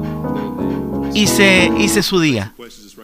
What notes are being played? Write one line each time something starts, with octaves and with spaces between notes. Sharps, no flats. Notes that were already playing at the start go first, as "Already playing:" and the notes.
Already playing: D#2 D#3 G#3
C#3 G#3 B3 D#4
C#2 C#3 F#3 A3 D#4
C#2 C#3 G#3
B2 G#3 B3 E4
D#2 D#3 A3 C#4 E4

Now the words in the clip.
Hice, hice su día.